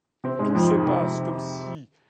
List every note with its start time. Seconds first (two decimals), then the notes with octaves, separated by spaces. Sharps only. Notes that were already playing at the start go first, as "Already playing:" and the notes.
0.24 C3 C4
0.39 G#2 G#3
0.55 F2 F3
0.71 D#3
0.86 C3